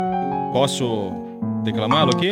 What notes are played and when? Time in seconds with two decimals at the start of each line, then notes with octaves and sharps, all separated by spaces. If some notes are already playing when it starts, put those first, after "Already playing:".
Already playing: F#3 F#5
0.12 G5
0.22 C#3
0.31 G#5
0.52 F#3
0.82 A#3
1.11 A#3
1.42 A2
1.72 A#3
1.91 C#6
2.01 F3